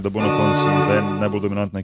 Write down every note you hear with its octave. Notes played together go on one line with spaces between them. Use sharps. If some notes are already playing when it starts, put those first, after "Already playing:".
D3 D#3 F#4 A5 D#6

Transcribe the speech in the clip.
da bo na koncu, da je najbolj dominantna